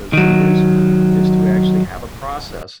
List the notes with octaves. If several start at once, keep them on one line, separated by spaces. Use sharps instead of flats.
D#3 F#3